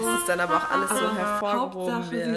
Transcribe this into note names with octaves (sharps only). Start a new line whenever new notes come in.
F4
D#4
C#4
C4
G#3